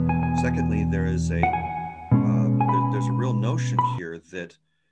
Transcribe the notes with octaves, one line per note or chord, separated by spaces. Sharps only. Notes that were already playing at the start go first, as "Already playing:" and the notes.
Already playing: E2 B2 B3
G#5
G#5
G#5
F#5
G#5
B2 G#3 C#4
G#5
B5
B5